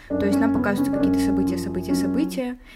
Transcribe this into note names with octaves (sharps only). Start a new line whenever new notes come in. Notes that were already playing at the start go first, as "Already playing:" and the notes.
F#2 D4
C#4
F#1 B3
C#4
D4
F#2 C#4
F3
F#3 C#4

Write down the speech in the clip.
То есть нам показываются какие-то события, события, события,